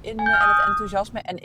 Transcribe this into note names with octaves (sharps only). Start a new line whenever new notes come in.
G#5
G6
F6
D#6